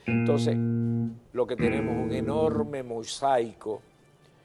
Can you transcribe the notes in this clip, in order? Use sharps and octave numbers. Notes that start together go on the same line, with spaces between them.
A#2
D#2 A2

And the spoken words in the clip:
Entonces, lo que tenemos es un enorme mosaico